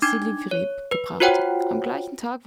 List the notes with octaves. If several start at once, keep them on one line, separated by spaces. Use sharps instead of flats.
D4 D#4 D6 G#6
C#5
B4
F4 F#4 C5 C#5 F#5 G5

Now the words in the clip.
Silivri gebracht. Am gleichen Tag